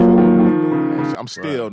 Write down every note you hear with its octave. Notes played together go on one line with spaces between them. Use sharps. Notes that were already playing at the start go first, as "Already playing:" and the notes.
Already playing: F3 F#3 A#3 F4
D#3
D#3
F3
C#3
C#3